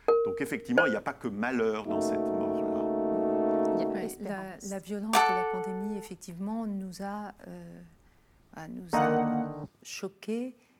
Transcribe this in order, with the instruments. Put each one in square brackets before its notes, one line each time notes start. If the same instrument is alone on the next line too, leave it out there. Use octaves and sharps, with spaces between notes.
[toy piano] A#4
C5
[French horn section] C#3 A3 A#3 D#4 F#4
[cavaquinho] A4 F#5 D6
[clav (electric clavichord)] D3 D#3 D#4 [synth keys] A#3 F#5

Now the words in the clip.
Donc effectivement, il n'y a pas que malheur dans cette mort-là. la, violence de la pandémie, effectivement, nous a, euh, nous a choqués